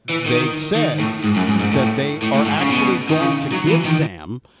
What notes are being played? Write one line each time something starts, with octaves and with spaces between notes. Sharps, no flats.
E3
D#3
D#3
A2
G#2
F#2
G#2
G#2
A2
A2
A2
G#2
C#3
B2
D#3
C#3
F#3
E3
D#3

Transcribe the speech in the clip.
they said that they are actually going to give Sam